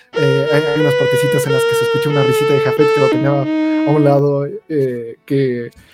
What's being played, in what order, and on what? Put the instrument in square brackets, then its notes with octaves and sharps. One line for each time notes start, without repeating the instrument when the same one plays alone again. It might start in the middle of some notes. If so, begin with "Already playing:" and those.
[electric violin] A#4
A#4
B4
A#4
A4
A4
D#4
D#4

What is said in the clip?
Eh, hay, unas partecitas en las que se escucha una risita de Jafet que lo tenía a un lado, eh, que